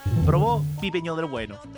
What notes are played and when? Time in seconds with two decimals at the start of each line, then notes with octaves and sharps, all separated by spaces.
0.06 G2
0.11 A#2
0.16 E3
0.21 F2
0.26 D3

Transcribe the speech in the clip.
Probó pipeño del bueno,